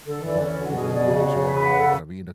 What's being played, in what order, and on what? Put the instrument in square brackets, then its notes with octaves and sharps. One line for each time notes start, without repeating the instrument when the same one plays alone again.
[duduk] D3 [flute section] A4
[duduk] E3 [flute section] D5
[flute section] C#4
[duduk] D3 [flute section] F#4
[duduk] B2 [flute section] G#4
[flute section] D5
[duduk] C#3 [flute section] F#4
[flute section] C#5
B4
F#5
[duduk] C#3 [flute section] A4